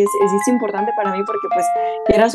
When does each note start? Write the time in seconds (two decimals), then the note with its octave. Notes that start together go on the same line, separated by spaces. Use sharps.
0.06 C6
0.21 G#5
0.41 B6
0.78 G#5
1.05 E6
1.28 D6
1.51 F5
1.76 A4
2.06 E5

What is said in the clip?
es, es, importante para mí porque pues quieras